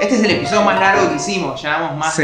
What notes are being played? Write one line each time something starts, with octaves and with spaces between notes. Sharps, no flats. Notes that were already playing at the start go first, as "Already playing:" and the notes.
Already playing: D5
A#2 F3 A#3
F5
E5
D3 F#3 A#3 C#4 D#5
E5
A#5
B5
B2 F#3 A3 C#4 F5